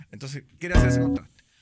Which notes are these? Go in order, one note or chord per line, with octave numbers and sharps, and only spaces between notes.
E2 B2 C#4